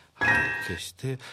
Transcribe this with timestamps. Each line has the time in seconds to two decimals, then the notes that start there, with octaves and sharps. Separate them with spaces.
0.21 G#6
0.25 D#7
0.28 A#6
0.31 G6
0.34 E7